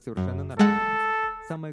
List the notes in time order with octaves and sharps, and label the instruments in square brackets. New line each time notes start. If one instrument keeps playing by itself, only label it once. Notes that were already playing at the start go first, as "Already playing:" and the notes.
[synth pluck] F#2
[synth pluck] G#3 F#5 [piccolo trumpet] A4